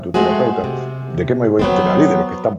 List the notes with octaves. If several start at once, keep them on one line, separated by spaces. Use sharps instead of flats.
G#3 A3 C4 F#4 G#4
C3
F#3 B3 C4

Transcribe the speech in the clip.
tu terapeuta. ¿De qué me voy a enterar? Y de los que están